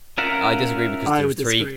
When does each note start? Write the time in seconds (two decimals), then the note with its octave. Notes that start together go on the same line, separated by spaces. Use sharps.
0.18 C#4 F4 A#4 E5 F#5